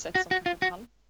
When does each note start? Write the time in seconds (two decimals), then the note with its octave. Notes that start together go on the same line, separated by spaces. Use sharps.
0.15 F#4
0.31 F#4
0.46 F4
0.62 F#4